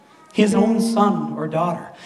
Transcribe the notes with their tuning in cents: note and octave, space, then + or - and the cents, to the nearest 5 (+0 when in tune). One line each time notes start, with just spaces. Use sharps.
A#3 -30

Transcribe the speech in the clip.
his own son or daughter.